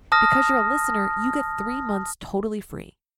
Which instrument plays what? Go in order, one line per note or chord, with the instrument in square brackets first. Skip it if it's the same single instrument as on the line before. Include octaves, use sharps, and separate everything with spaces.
[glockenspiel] A5 D#6 F6 A#6